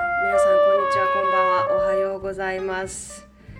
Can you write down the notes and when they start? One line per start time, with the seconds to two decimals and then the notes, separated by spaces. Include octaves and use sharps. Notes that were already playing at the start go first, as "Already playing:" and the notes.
Already playing: F5
0.32 D5
0.77 C#5
1.22 C#5
1.67 D5